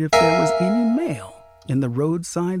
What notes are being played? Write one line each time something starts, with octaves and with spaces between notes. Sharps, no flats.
A#4 E5 F5 G#5